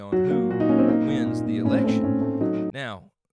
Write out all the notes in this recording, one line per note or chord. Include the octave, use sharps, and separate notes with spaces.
F#3 F#4
A#3
A#2 F#4
D#4
A#3 C#4
C4
A#3 D#4
A#2
A#2
A#2
A2 C#4
C4
A3 C4
A2 C#4
A3
F#3 D#4